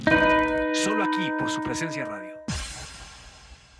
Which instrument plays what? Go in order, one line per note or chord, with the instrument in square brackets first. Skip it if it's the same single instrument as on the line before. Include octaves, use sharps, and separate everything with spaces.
[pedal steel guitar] D#4 B4